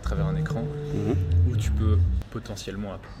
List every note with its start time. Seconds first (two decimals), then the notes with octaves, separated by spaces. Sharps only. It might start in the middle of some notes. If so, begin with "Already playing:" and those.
0.05 A#1
0.17 D#3
0.50 D3
1.13 F#2
1.30 F2
1.52 G#2
1.65 C#2
1.82 F2
2.06 B1